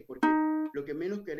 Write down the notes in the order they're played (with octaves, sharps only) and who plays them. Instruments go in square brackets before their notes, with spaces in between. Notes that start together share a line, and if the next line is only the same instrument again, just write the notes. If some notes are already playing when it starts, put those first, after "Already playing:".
[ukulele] D#4